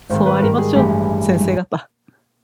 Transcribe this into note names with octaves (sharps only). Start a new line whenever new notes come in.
G#1 G#2 D#3 C5
B4
G#2 D#3 G3 A#4
G#4
A1 G2 E3 G#3 G4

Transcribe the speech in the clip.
そうありましょう、先生方。